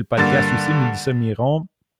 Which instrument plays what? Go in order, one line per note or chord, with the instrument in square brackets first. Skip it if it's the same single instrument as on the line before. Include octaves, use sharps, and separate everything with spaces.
[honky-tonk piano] G2 D3 A#3 A6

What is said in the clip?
le podcast aussi, Mélissa Miron,